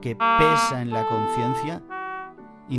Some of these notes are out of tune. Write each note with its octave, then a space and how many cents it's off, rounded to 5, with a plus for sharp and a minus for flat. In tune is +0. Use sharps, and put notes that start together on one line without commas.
A#3 -25
A4 +0
F#4 +35